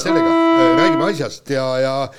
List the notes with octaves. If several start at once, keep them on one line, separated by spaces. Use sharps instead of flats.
E4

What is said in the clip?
sellega, äh, räägime asjast ja, ja